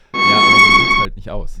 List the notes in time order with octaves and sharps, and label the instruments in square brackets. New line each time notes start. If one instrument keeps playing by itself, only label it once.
[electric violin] C#6